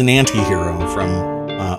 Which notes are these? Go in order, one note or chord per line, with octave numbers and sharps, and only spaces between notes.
D#4 B4 C#5 D5
D4 F#4 G4
A#3 D4 A4
D3
G4 F5